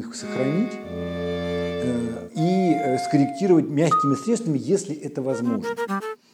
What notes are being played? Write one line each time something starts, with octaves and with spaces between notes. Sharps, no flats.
G#3 F#4
F2 A4 D5
F5
D#6
A#4
C4
A#4
A#4
G3
A4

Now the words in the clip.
их сохранить э, и э, скорректировать мягкими средствами, если это возможно.